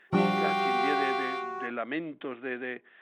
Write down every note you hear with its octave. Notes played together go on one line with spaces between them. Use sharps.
F3 G3 D4 F#4 G4 F5 G5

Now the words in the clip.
me casi en día de, de, lamentos, de, de,